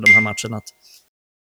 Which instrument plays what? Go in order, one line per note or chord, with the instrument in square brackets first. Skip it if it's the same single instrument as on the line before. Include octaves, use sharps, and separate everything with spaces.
[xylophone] C7